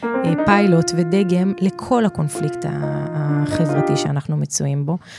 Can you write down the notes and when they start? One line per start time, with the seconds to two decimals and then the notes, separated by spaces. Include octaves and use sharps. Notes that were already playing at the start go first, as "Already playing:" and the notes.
0.03 A#3
0.14 C4
0.27 D4
0.38 D#4
0.50 F4
2.35 F4
2.82 D#4
3.28 D4
3.51 D#4
3.69 F4
3.74 G4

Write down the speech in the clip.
אה, פיילוט ודגם לכל הקונפליקט החברתי שאנחנו מצויים בו,